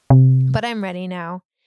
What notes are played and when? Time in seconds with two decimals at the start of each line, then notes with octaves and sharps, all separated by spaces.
0.10 C3